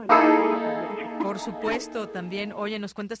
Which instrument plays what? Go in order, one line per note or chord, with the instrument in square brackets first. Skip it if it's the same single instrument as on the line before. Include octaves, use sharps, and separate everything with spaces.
[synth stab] A#3 D#4 E4 G#4 A4